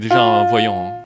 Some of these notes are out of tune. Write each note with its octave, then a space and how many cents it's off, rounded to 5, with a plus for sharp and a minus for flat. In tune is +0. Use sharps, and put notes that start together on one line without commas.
F4 +20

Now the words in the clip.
déjà un voyant, hein.